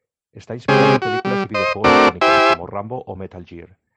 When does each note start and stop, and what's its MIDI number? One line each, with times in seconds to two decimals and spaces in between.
0.68 0.96 49
0.68 0.96 56
0.68 0.96 60
0.68 0.96 67
0.68 0.96 68
1.02 1.19 66
1.25 1.44 55
1.54 1.73 72
1.54 1.73 75
1.84 2.09 57
1.84 2.09 60
1.84 2.09 62
1.84 2.09 66
1.84 2.09 70
1.84 2.09 74
2.21 2.53 64
2.21 2.53 67
2.21 2.53 72
2.21 2.53 76
2.21 2.53 80